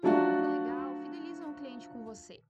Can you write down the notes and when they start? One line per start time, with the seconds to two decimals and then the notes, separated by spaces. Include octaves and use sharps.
0.03 F3 F#3 A3 D4 F4 F#4